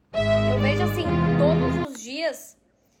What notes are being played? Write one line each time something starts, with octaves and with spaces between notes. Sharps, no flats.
G#1 G#2 G#3 E5
D5
E2 C3 E3 G#3 F4
F4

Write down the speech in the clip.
eu vejo assim, todos os dias,